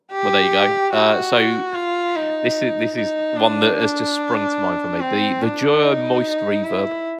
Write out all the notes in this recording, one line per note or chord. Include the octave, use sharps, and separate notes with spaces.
G4
F#4
F4
D#4
D#4
D4
D4
C4
D4
D#4
E4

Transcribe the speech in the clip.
Well, there you go. Uh, so this is this is one that has just sprung to mind for me. The the Joyo Moist Reverb,